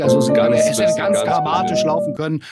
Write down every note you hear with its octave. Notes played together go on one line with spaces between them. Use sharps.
A#2 A3 C5
D5
D5
D#5
D#5
D5
F#5
A#2 G3 F#5
D#5
D5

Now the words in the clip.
Also ganz es hätte ganz, ganz dramatisch bisschen. laufen können.